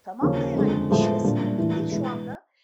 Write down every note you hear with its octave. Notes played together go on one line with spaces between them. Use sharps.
D#2 C#3 F3 A#3 C#4
F2 D3 F3 G#3
A2 F3 G#3 B3
A#2 G3 A#3 D4
A2 E3 A3 D4
B2 G#3 B3 E4